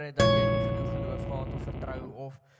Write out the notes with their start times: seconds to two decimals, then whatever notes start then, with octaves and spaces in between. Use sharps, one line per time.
0.19 F1 A#1 A#2 E3 G#3 C#5